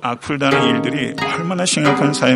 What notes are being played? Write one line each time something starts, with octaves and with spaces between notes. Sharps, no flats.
C3 D#3 A#3 C#4 G#4 A4
G#4 A#5
G3 B3 C4 G#4 A#4 D5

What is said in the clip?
악플다는 일들이 얼마나 심각한 사회